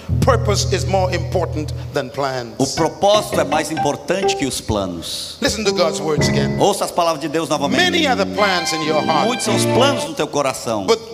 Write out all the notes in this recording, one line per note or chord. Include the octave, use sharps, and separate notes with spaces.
E2 G#2 B2
F#5
F4
F#2
D4
G5
G4
G3
E1 C#2 G#3 B6
F#2
G5 C6
C2 G5
A#2 A3 D4